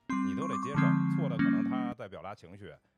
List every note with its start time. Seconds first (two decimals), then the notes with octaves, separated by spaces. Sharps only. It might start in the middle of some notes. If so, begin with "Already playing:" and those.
0.09 G3 C4 C6
0.42 C#6
0.53 D6
0.63 C#6
0.74 D3 F3 G#3 C4
1.39 G3 A#3 C#4